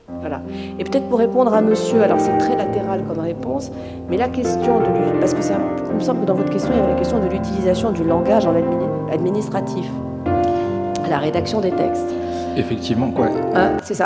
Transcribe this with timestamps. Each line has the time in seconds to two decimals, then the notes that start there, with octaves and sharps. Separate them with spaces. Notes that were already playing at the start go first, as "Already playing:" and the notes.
0.08 F2
0.45 G3
0.81 G3
1.17 G3
1.53 F3 D4
1.71 A4 C5
1.90 A2 G4 A#4
2.08 D#4 G4
2.26 A1 D#4 G4
2.63 A1
2.99 D3
3.35 F2
3.72 F2
4.08 F2
4.44 F3 F4 A4
4.62 G4 A#4
4.80 C2 F4 A4
4.99 D4
5.06 D#4
5.14 D4
5.17 F3 D#4
5.29 D4
5.37 D#4
5.45 D4
5.52 C3 D#4
5.60 D4
5.89 F3 C4 D#4
6.14 C4
6.27 D3
6.38 D4
6.62 D#2 D4
6.74 C4
6.85 D4
6.99 F3
7.35 A2
7.71 A1
8.08 A1 C4
8.26 C4
8.44 A2 C4
8.62 C4
8.81 D#3
9.17 C3
9.54 C3
9.90 F2
10.26 G1 D4 F4
10.62 G2
10.98 D3
11.35 G1
11.71 F2 D4 F4
12.08 F2
12.45 F2
12.80 F2
13.17 C3 D#4 G4
13.35 F4 A4
13.53 D2 D#4 G4